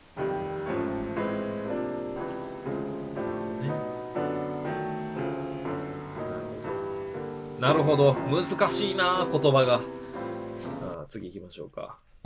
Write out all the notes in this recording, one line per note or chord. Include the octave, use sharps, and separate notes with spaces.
F1 D#2 D#3 G3
A1 G#2 F3 A3 C#4
A2 E3 G#3 C4
C3 F3 A#3 D4
C#2 C3 E3
E1 D2 C#3 F3 G#3
A2 F3 A3 D4 G4
B2 F#3 B3 D#4
F#2 D3 F#3 B3 D4
D#3 F#3 A3
D2 C#3 F3
G1 F#2 D3
A2 F#3 A#3 D#4
G2 E3 G3
D3 G3 A#3
F#2 D#3 G3 B3
F#1 F#2 D#3
C2 C3 F3
C3 E3 G3 B3
E2 C3 E3
A2 E3 G3 C4 F4
F1 E2 C#3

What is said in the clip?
うん。なるほどね。なるほど。なるほど。難しいな言葉が。あ次行きましょうか。